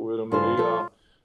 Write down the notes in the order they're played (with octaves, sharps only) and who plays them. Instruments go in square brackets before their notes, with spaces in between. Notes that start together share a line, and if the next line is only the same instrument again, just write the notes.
[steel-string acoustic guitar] G2 C#3 C5 [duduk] F4
[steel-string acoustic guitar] F3 A4